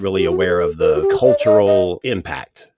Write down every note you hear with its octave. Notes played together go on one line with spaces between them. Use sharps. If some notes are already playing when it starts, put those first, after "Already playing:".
G4
F#4
G4
A4
A#4
F#4
G4
D5
D5
D#5
D#5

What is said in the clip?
really aware of the cultural impact.